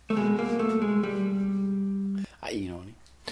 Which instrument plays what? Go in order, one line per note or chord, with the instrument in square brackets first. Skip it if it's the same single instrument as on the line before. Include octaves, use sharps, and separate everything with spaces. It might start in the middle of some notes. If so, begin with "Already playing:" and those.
[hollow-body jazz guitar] A3
B2 G#3
A#3
A3
G#3
G3